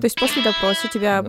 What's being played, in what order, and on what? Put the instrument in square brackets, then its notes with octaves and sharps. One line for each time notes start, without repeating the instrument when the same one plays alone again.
[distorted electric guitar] E4
A3
D4
E4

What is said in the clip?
То есть после допроса тебя Да.